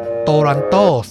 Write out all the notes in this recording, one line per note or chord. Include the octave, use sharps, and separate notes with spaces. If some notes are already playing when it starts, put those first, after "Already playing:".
Already playing: A#2
G#2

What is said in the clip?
Toronto